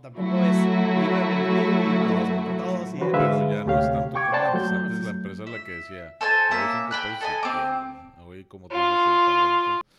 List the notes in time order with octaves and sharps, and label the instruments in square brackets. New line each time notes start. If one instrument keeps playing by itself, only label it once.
[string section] F#3 A3 E4 F#4
[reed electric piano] E3 F#4 B4 C5
D3 G#3 G#4 B4 E5 F5
D2 C3 A3 G4 C#5 F5
G5 C#6 D6 G#6
C5 D5 F#5 G5 A5 C6
F#3 A3 G6
[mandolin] E5
A4 C5 G#5 A5
A#3 C#4 E5 A#5
G5 B5 F#6
A4 D#5 G#5
C4 D6
[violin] F4